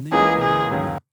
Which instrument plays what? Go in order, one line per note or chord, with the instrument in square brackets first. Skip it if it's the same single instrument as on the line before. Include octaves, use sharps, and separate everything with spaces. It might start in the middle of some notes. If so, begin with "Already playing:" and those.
[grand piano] C#2 C#3 E3 A#3 D#4 [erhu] G#4
[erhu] G#4
[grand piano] D#2 C#3 F#3